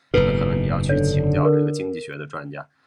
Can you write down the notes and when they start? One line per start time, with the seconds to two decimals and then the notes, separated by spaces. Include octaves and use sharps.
0.14 F#1 G#2 B2 D#4 A4 B4
0.89 D3 C#5
1.43 A4 A#4